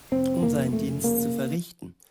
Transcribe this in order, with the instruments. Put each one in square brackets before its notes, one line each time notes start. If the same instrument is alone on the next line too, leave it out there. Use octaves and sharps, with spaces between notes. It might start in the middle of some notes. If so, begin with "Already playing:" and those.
[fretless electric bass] F1 C4
F1 A#3
F1 A3
C#3 A#3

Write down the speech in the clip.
um seinen Dienst zu verrichten